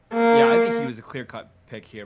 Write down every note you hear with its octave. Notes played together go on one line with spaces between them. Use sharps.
A#3